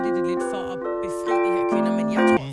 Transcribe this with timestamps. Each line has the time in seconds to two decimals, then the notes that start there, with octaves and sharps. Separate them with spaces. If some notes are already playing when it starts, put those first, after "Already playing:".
Already playing: C4 F4 C5
0.37 C4 G4 B4
0.81 F4 A4 D5
1.27 F4 A4 D5 G5
1.72 A3 C4 G4 D5
2.16 A3 C4 F4 C5 G5